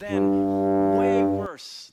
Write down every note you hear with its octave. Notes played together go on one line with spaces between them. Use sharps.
G2